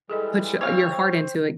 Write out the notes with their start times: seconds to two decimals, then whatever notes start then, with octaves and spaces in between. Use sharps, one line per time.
0.10 E3 G3 G#3 G#4 A4 D#5
0.61 C4 C#5 F5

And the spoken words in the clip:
put your heart into it.